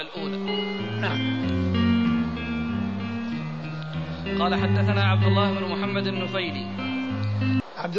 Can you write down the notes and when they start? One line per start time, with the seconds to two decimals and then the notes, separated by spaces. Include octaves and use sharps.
0.17 G3
0.48 G#4
0.79 A2
1.11 C4
1.43 F#2
1.74 A#3
2.05 E2
2.37 A#3
2.69 G2
3.00 A#3
3.32 D#3
3.64 D#3
3.94 E2
4.26 G3
4.58 G#2
4.90 G#2
5.22 G3
5.53 G3
5.84 B2
6.16 F4
6.47 G2
6.78 C4
7.10 G#2
7.41 C4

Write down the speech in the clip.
الأولى. نعم. قال حدثنا عبد الله بن محمد النفيلي. عبد